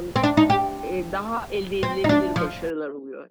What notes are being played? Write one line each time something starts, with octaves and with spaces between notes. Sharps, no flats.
C4
D4
D#4
G4
C4
D#4
D4
F3